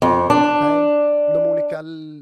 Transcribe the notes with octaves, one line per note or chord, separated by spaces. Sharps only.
F2
D4